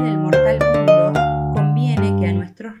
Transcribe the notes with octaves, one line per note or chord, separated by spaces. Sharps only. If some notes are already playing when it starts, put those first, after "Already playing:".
Already playing: D#3
D2 C5
D5
D3
D#5
D2 F5
D3
G2